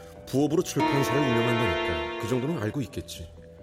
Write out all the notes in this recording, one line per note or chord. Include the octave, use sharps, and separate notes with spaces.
A3 A#3 D#4 F4